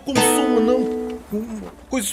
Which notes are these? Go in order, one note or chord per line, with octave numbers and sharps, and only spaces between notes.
B3 D#4 A4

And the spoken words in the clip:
como sou um anão com coisas